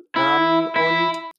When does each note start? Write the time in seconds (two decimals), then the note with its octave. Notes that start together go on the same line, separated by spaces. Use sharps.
0.16 E4
0.76 E4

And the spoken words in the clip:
ähm, und